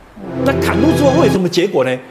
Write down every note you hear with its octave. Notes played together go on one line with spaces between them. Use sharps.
F2 C3 E3
G#5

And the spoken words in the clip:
嗯，那砍入之后会什么结果呢？